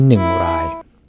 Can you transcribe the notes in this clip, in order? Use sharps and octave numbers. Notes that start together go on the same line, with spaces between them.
E4